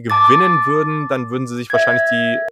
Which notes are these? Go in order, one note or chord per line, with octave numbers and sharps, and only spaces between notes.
A5 D6 A6
E5 G#6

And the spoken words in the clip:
gewinnen würden, dann würden sie sich wahrscheinlich die